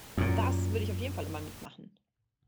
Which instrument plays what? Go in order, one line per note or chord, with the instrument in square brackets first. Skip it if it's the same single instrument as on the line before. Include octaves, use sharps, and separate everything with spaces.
[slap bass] F#2 A#2